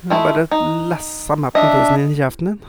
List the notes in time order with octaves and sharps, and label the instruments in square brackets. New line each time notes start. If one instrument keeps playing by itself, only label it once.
[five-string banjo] G#3 A3 E4
D#4
[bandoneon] D4 E5 [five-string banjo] D#5